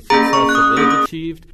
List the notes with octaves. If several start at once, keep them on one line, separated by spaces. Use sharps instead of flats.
A#3 C#4 G#4 A#5
C#6
F#6
D#6
A#3 C#4 G#4 D#6
D#6